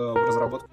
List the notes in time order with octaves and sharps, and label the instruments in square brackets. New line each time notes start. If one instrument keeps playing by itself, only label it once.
[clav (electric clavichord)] A#4